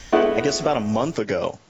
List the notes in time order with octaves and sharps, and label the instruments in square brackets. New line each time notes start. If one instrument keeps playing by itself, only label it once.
[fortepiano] G#3 A3 B3 E4 F#5